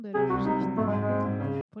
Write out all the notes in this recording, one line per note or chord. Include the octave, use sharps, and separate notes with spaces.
C3 G#4
C2 F#4
C3 D#4
F#3
G#2 A3
G#3
G#2
G#3
C4
G#2
C#3